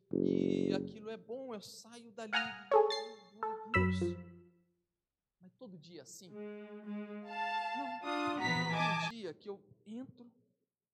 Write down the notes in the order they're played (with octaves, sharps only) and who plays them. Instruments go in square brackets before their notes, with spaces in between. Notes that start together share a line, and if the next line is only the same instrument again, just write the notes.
[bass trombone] F#1
[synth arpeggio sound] F5 F#5 G#5 A#5 D#6 F6
G#4 A4 C#5
A6 C7
A4
F#2 F#3 B5 E6
F3
[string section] G#3
G#3
F5 A5
D4 F4 D#6
A#1 E3 B3 F#4 A#5 B6
D#5 G#5 A5 D6